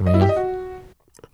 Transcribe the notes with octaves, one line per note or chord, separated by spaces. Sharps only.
D#5
E4
G4
D#5
F#4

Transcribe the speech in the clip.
man.